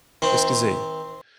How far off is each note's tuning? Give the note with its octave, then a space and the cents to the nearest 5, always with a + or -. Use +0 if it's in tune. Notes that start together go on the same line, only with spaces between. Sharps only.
D#3 +40 C4 +0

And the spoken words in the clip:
pesquisei